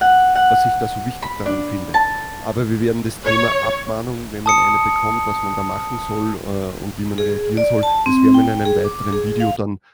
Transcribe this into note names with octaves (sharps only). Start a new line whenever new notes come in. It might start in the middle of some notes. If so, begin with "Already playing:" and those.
F#5
F#5
B5
D4
A5
C#5
A5 D#6 C#7
G#4
D5
A5
C4
G5
G#4
D6
G#4
F5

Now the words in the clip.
was ich da so wichtig daran finde. Aber wir werden das Thema Abmahnung, wenn man eine bekommt, was man da machen soll äh, und wie man reagieren soll, das werden wir in einem weiteren Video dann,